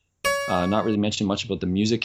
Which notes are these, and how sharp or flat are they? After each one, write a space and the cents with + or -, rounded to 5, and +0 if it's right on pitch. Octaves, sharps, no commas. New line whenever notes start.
C#5 +25